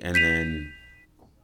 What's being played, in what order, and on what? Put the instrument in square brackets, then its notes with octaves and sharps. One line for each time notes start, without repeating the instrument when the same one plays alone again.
[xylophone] G6 B6 D#7 F7